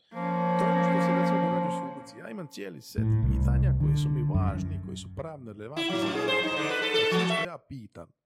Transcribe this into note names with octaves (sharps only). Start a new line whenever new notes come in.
F3 A#3 C#4
A2
C2
D3
F#2
E4
F#3
F#2
G#4
C5
D#4
D3
B4
A4
A4
F3
E5